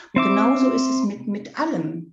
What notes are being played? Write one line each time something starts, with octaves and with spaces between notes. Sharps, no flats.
C4 E5 D6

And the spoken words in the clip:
Und genauso ist es mit, mit allem.